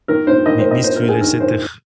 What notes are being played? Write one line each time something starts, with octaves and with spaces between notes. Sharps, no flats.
D#3 A#4
D#4 C5
D#3 D#5
C5
A#3
D#5
A#3 C5
A#4
A#3
G#4
D#3 A#4
D#3 C5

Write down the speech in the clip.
mein, Gefühl ist, seit ich